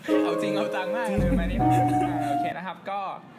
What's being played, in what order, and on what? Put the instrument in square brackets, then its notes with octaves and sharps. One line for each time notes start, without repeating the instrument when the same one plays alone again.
[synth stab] D#4 G#4 C#5 [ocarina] C5
[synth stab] G1 F#2
[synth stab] B2 D4 D#4 [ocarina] F#5
[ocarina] F5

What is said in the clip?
เอาจริงเอาจังมากเลยประมาณนี้นะอ่าโอเคนะครับ ก็